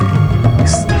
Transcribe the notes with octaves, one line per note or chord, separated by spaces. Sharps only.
D3
B1
A#2
D#2
E3
G#3